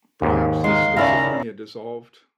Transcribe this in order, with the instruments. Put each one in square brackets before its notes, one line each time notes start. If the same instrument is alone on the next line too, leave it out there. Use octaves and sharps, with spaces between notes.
[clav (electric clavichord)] D#2 G#2
[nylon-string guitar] G#3 [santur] D#4 F5 [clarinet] C6
[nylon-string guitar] D#2 C#3 D5 [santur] C#4 E4 A5 [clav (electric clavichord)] F5 [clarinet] A#5